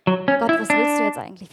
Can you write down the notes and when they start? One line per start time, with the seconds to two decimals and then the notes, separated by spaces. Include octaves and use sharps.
0.07 F#3
0.28 C#4
0.49 E4
0.70 D4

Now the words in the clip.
Gott, was willst du jetzt eigentlich?